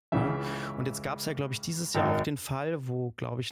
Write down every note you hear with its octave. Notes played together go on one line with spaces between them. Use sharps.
C#2 C#3 E3 E5
G#1 F#2 D#3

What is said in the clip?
Ne? Und jetzt gab es ja, glaube ich, dieses Jahr auch den Fall, wo, glaube ich,